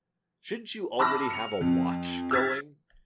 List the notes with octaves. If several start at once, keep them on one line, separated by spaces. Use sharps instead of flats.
A5 B5 D6 E6 F6 A#6
C#7 F7
F2
E6 F6 G#6 A6 B6